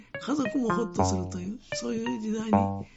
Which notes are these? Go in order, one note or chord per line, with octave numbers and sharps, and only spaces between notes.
C#5
D#5
F3
F#2
D5
A#5
G2